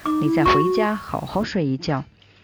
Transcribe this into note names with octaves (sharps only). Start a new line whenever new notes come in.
D#4 D6
E4
F#4 C#6
F#4